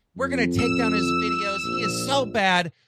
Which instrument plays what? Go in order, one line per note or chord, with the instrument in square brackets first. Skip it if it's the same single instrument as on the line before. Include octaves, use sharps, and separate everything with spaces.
[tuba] F2
[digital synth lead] E6
[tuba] A#1